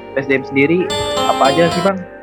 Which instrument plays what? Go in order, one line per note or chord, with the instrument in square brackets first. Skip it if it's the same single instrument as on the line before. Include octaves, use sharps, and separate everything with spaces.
[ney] G#4
[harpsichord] D4
C4
F4
[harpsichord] E4 [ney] B4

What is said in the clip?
SDM sendiri apa aja sih Bang